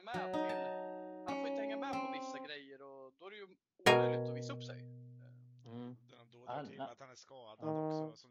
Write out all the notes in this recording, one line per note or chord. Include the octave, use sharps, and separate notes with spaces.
F#3
D#4
A5
C#4
C4
B2 A#4 G#5
D#3